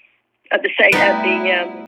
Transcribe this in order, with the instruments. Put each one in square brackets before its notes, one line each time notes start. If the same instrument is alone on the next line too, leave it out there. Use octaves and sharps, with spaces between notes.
[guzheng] G3 [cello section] A3 E4 [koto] B3 D#4 F#4 [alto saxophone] B4